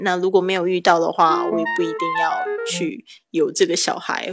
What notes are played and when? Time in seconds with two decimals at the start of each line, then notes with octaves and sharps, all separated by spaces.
1.29 F4
1.51 A3
1.66 A#5
1.79 A4
1.99 C6
2.15 A5
2.30 F#5
2.46 G#4
2.58 A#4
2.71 F3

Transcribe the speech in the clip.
那如果没有遇到的话，我也不一定要去有这个小孩。